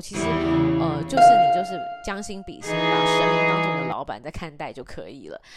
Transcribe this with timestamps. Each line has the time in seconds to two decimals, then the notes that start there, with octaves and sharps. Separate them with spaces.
0.13 E2 G3 E4
0.48 C#3
1.17 F5
2.64 E3 D#4 G#4